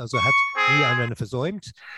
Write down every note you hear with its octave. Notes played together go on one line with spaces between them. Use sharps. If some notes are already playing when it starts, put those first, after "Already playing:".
C#6
C4 G#4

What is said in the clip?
Also er hat nie ein Rennen versäumt.